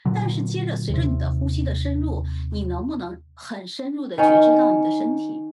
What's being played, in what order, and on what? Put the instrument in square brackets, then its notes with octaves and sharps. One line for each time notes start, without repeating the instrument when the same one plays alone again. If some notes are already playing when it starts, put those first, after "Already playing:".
[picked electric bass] A#2 D3 F#3
D#2 C3
[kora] D#3 C#4